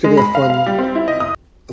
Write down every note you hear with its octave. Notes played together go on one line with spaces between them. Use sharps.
G#3
B5
F5
F5
G3
C4
E4
D#5
D#6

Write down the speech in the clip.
going to be a fun, a